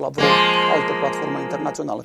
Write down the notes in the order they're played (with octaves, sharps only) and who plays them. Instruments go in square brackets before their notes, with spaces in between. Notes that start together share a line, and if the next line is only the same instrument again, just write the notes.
[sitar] F3 G#3 A#3